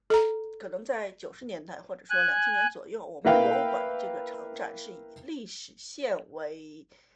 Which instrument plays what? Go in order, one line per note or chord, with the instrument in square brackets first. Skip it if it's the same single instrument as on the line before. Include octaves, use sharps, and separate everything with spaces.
[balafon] A4 A#5
[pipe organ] G#5 F#6
[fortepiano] A#3 E4 B4 F5 G5